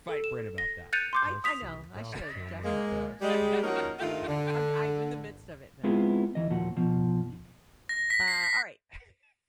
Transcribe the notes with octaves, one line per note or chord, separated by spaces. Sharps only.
A4
E7
A#6
F#6 G6 A6 C#7 D#7 F7
C6 D6 G6
D#6 B6 F7
G#3 A#3
G3 G#3
F3 A#3 C#4 D#4 F#4 A#4
G2 D#3 A3 F4
D3
G#3 B3 C4 E4 F4 G#4
D#2 E3 D#5
D#2 A#2 F3 F#4
B2 F3
A#6
B6
C7
A#6